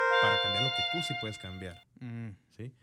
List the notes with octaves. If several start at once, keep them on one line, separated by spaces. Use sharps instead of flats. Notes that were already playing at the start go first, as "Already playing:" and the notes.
Already playing: A#4 C5
F5